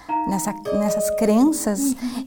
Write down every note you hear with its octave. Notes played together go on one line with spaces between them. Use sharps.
D#4 F5 A#5
G#4 D5 D#5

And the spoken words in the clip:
nessa, nessas crenças, uhum.